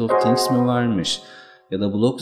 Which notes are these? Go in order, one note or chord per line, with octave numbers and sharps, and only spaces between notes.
F#4 G#4 C5 C#5 D#5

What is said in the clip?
of Things mi varmış ya da blok